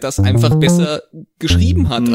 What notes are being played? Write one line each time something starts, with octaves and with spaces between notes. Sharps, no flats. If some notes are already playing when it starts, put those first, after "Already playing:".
G2
A#2
D#3
F3
F2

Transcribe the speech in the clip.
das einfach besser geschrieben hat, mhm.